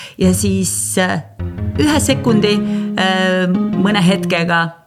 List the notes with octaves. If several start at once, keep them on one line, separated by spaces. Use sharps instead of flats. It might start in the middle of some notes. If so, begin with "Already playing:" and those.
F2
G#2
F2
G#2
F2
G#2
C#3
F3
G#3
G#3
F3
F3
F3